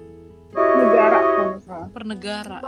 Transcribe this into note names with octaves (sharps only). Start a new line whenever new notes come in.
E4 F#4 G4 C#5 D#5